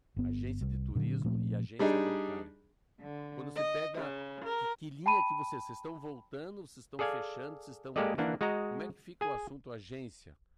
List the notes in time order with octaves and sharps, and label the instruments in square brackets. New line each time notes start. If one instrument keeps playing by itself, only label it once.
[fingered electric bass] G1 B3
C2
A#2 D3 F#3
A#2 F3 A3 C4
[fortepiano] G3 D4 D#4 G#4
[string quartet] D3
D#5
C#3
A#4
[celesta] G5 A5 B5 D#7
[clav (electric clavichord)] G#4 A4 D5 F5 G#5
G#3 A#3 G4 A4 D5 D#5
E3 A#3 D4 F#5
G#3 F#4 D#5 A#5
G#4 G#5